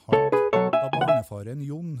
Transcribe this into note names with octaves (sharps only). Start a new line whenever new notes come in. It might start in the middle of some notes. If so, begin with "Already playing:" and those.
C#2 A4 C#5
G#4 B4
B2 F#3 A4 C#5
E5 G#5
C#2 G#5
F#5
E5 G#5